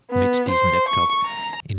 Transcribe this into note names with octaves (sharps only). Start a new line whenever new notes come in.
B3
C5
C#6
A#5